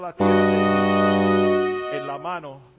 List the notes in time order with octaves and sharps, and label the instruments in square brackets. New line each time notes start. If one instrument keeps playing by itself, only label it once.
[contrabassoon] G2 [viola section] F#4 D#5